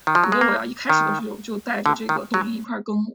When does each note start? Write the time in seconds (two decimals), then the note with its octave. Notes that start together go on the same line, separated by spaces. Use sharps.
0.07 D#3
0.15 F3
0.24 F#3
0.32 G#3
0.41 A#3
0.90 D#3
1.86 D3
2.09 D#3
2.34 F#3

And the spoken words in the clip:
如果我要一开始的时候就带着这个抖音一块更，